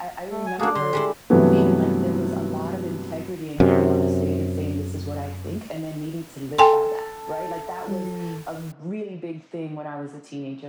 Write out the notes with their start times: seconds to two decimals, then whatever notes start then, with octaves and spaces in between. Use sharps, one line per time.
0.30 A3
0.46 G#5
0.59 A#3 D4 F#4 G#4 A4
0.75 D3 C6
0.93 G3 G#3 E4
1.30 G2 C3 E3 F#3 A3 B3
3.60 F#2 C3
6.58 A4 G5 G#5 C6